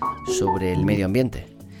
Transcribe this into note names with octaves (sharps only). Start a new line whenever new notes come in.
C#6
F#4
A5
D2